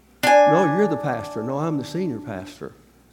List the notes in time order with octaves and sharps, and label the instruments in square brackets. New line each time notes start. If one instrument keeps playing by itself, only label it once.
[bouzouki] D4 G#5